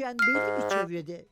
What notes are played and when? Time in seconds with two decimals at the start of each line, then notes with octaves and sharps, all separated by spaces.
0.19 F6 C7
0.34 G#2
0.71 G3